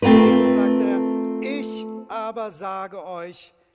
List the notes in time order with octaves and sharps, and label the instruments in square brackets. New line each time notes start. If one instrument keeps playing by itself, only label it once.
[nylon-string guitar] A3 C4 F4 A#4 B4